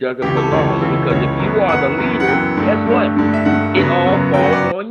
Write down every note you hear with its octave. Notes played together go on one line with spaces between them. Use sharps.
C#2 C#3 E3 G4
A4
C#2 C#3 E3 C#5
C#2 C#3 E3
C#2 C#3 E3 C#5
F#2 E3 B3
F#2 E3 B3 F#5
F#2 E3 B3
F#5
F#2 E3 B3 G5
G2 D3 A3
G2 D3 A3
G2 D3 A3
E5
G2 D3 A3 F#5
F#2 C#3 F#3 B3
F#2 C#3 F#3 B3
F#2 C#3 F#3 B3 G5
F#5
D5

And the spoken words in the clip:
doesn't belong. Because if you are the leader, guess what? It all falls on